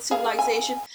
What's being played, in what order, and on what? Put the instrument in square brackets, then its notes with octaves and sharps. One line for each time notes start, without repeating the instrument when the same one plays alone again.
[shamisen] G#4 F5
G#5